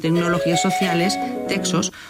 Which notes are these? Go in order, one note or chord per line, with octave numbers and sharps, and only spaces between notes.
B4
G#4 E5
C#5
F#5
F#5
E5
F#4 F#5
F#5
C#4
F#5
B3
G#3
F#3
F#3